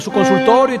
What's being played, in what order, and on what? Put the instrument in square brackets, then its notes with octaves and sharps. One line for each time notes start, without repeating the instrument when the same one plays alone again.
[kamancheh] C4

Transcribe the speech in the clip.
su consultorio y